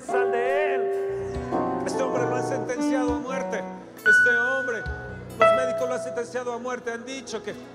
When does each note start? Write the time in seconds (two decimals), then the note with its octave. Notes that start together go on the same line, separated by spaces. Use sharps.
0.08 G4 C#5 F5
1.52 F3 F#3 C4 D#4
1.93 A4
2.13 B2 D#3 B3
2.76 D4
3.27 F#3
4.06 F#6
5.42 E5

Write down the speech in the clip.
Sal de él. Este hombre lo han sentenciado a muerte. Este hombre los médicos lo han sentenciado a muerte, han dicho que